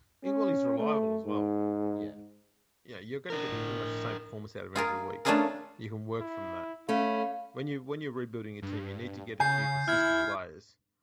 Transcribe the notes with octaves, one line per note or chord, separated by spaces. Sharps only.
C#4
A3
G#2
D4 A#4
G1 A2
F4 G#4 A#4
A3 C#4 D4 F4 G#4 A#4
E4
A3 C#4 F5 B5
G2
C#3 G#5 G6 C7
D#2 E4 F6 G#6